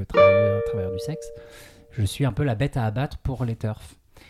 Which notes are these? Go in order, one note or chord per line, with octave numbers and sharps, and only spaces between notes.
A#4 D5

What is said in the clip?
euh, travailleur, travailleur du sexe, je suis un peu la bête à abattre pour les TERF.